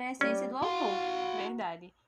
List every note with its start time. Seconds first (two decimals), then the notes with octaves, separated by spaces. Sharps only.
0.21 G3 C#4 D5
0.62 E4 F#4 F5 C6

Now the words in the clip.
a essência do autor. Verdade,